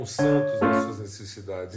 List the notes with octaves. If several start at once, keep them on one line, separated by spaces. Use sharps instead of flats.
D3 C#5
A3 C#4 F4 A4